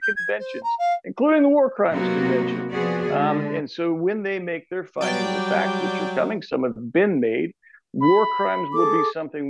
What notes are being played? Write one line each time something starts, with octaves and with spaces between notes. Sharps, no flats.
G6
G#6
C5
A#5
F5
C3 F#3 A#3 B3 D#4 F#4
F3 B3 F#4 G#4 D5
D3 G#3
F#3 G3 D5 G5
B5
G#4 A4 D6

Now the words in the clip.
conventions, including the War Crimes Convention. Um, and so when they make their findings of fact, which are coming, some have been made, war crimes will be something